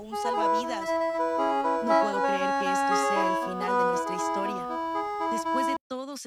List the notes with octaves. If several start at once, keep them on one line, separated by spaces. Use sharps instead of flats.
G#4
B4
G#4
E4 B4
E4
E5
E4
E5
E4
B4
C#4 G#4
E4 B4
C#4 E5
C#5
C#4 B4
C#5
C#4
C#4
G#4
E4
B3
G#4
B3 B4
E4
G#4
E4
B3
E4
G#4
E4
E4